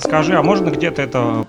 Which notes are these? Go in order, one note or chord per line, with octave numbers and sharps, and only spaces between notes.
C4 D4
D#4 F4
E4 F#4
G4 A4
C#4 D#4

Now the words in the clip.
скажи, а можно где-то это